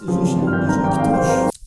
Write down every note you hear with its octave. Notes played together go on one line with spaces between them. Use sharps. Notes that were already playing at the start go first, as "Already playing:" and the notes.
Already playing: F6
C#3 F3
G#1
G2 D#3
F6
G#1 G6
G2 D#3 A#5
G#1 G5
G#2 D#3 F5
G#1 C5
D#3 A#4